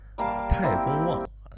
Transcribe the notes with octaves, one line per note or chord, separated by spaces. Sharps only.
G3 A#3 F5 A5
A#3 C4 E4 G4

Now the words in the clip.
啊，太公望啊。